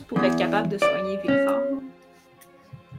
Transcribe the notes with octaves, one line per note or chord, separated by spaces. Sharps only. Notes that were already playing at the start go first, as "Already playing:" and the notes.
E2
D5
C#4